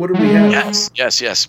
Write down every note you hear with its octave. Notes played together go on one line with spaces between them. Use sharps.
F#3
A3
G#3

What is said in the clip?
What did we have? Yes, yes, yes.